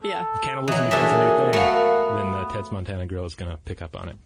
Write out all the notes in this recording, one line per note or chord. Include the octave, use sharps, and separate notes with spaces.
A4
E3 F#3 D#5
D3 F#3 A#3 G#4 E5 A5
A3 B3 F#4 A#4 F5